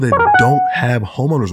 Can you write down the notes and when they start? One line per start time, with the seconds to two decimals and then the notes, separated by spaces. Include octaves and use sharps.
0.12 C#5
0.19 A#4
0.27 G#5
0.34 F#5